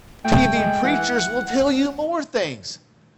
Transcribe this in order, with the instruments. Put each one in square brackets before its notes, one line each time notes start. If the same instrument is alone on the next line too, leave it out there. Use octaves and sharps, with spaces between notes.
[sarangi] A3 [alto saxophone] G5
[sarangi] G#3
[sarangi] E3 [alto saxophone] F#5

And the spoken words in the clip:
TV preachers will tell you more things.